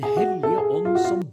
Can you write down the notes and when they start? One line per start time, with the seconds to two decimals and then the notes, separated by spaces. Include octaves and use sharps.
0.03 G#4
0.17 F#4
0.43 A4
0.58 G#4
0.85 F4
0.95 F#4
1.04 F4